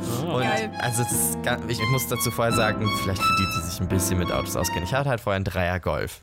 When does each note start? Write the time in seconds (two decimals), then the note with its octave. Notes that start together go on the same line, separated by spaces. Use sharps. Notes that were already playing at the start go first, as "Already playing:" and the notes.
Already playing: G2 F3 C4 E4
0.40 G5
0.74 G#5
1.10 E2 E3 A#3
1.80 C6
2.15 C#6
2.50 A#1 G#2 G3 C4 E4 E6
2.86 C#6
3.20 E6
3.90 G2 F3 C4 E4
4.25 C#6
4.61 A#5